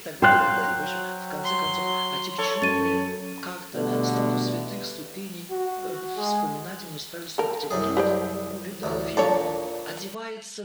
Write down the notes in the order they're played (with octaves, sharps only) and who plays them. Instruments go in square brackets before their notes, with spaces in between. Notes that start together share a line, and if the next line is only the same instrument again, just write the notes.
[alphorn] F#3 [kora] C5 F5 [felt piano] G5 F#6
[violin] C6
[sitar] A4 C#5
[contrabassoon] F#2 [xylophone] A6 D#7
[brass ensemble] B2 D3 G3 A3 B3
[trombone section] F#4
G#3
[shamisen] A4 A#4
[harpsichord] C2 F#2 G#4
[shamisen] G4 C5 D5
[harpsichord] A1 D2
[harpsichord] A#2 D5 [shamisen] D4 A4 C#5